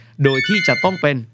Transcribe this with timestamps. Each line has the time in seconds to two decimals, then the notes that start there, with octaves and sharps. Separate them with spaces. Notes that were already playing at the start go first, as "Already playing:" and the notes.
0.25 A6
0.35 C#7
0.44 F#6
0.54 C7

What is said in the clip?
โดยที่จะต้องเป็น